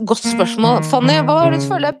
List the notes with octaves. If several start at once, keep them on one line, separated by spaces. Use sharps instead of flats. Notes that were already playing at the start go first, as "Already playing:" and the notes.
A#3
D#3
D#3
C#3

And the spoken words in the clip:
godt spørsmål. Fanny, hva er det du føler jeg